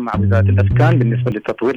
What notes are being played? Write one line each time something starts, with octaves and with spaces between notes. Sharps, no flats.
G2
B2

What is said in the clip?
مع وزارة الأسكان بالنسبة للتطوير